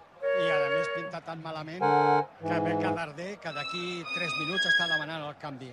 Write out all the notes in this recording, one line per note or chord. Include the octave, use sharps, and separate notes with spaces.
A#4 C#5
D3 A#4 C5 F#5 G#5
G#2 E3
E6
D#6
G#6